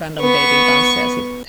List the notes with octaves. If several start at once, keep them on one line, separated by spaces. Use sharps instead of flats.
B3 C#6